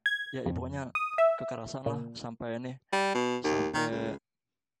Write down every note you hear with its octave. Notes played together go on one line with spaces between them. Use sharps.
G#6
F2
D#6
E5
A#2
G3
B2
D#2
D#3
C#2